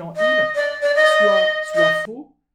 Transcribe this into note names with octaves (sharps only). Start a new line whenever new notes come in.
D#5
D5
D5
D#5
D#5